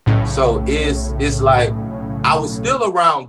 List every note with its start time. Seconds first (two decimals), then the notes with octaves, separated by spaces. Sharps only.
0.06 B1 A2 C#3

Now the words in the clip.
So it's it's like I was still around